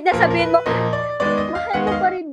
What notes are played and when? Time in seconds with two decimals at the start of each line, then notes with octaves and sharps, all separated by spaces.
0.12 A#2 F3 A#3 A#4
0.31 A#4
0.39 B4
0.66 A#2 F3 A#3 D#5
0.93 D5
1.20 D#3 G#3 B3 D5
1.38 D#5
1.55 F5
1.73 D#3 G#3 B3 F#5
1.87 D#5
1.92 F5